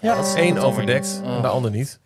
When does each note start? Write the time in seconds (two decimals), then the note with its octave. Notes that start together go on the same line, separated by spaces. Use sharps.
0.09 G3 C#5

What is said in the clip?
Ja. dat ik Eén overdekt niet. Oh. en de ander niet.